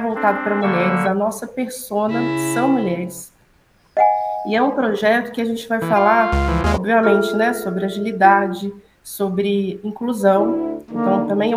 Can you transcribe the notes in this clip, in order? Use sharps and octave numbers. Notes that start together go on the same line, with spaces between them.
C4 D4
D3 G3 A#3 C#6 E6
C#3 E4
D#5 F#5 G#5
E3
F4
C#2
E3 F3
D#2 G#3 F4 G#4
F4 G#4 A4 E5 F6
F4
D2 E4
D3 D#3 A#3 D4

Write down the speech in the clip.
voltado para mulheres, a nossa persona são mulheres. E é um projeto que a gente vai falar, obviamente, né, sobre agilidade, sobre inclusão. Então, também é